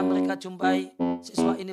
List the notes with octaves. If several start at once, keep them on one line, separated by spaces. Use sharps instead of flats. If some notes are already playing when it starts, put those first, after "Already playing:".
Already playing: F#2
F#2
F2
E2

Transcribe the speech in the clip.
mereka jumpai siswa ini